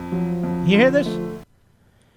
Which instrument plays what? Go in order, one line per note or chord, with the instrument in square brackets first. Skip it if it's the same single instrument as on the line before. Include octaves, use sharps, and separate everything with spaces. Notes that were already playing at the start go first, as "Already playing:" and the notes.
Already playing: [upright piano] F2
[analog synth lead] F3 [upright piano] F#3
[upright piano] F2
D3
A3